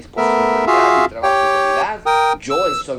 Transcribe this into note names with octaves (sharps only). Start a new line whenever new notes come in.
A3 B3 A#4 E5
F4 F#4 G#4 E5 F5
G4 C#5 G5
A#4 G5 D#6
E6